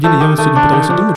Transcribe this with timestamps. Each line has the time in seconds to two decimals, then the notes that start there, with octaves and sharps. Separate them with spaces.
0.04 F3 A3
0.20 D#3 G4
0.38 D#3 A3
0.56 D3 D4
0.72 D#3 G4
0.89 F3 D4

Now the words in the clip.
деле, я вот сегодня пытался думать,